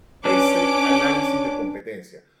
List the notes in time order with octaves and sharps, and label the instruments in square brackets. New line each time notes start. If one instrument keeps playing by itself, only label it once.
[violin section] C#4 D6 [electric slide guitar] D4 B4 C#5